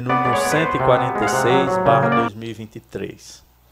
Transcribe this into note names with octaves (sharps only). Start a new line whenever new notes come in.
B3 D5
G#3 D5
C#5
B3
B4
C5
B3
C3
B3
G#3
F5
F#5
C3
F#3
F#3
C#3
A#3
D5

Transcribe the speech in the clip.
número 146, barra 2023.